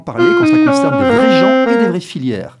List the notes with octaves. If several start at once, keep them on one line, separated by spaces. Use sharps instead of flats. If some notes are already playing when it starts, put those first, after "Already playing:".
F4
D#4
C#4
C#4
C4
A#3
C4
A#3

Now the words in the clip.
parler quand ça concerne des vrais gens et des vraies filières.